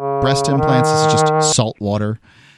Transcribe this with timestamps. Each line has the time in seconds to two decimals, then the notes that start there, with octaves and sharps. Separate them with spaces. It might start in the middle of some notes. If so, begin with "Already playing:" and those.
Already playing: C#3
0.52 C#3
0.57 D#3